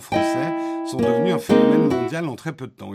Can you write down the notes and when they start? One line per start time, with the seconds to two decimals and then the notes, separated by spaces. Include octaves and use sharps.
0.12 E4 D#5 G5
0.99 A#3 C#4
1.49 G#3 A#3 C4 D#4
1.90 E4 F#4